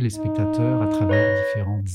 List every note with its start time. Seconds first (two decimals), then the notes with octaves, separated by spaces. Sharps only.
0.15 D#4
1.09 B4 C#5 A#6